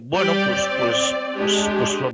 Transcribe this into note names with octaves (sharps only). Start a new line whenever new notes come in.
G3 G4 D5 G5
C4 D5
G#3 D4 G4